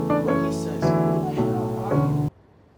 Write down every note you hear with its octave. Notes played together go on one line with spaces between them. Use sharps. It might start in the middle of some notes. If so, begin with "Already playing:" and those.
Already playing: E2 C#3 E3 A3
D4 D5
F#2 E3 A3 C#4 C#5
E2 D3 E3 F#3 A3 E4
B1 A2 F#3 A3
E1 D2 D3 C#4